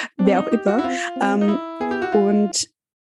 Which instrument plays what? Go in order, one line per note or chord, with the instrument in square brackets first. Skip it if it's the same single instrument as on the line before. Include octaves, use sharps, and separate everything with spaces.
[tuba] C4 [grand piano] D4
[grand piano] D#4
G4
F#4
E4
[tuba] C4 [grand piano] F4
[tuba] C4
[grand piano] D#4
E4
[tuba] B3 [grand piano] G#4
[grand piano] G4
F#4
F4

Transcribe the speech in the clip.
wer auch immer. Ähm, und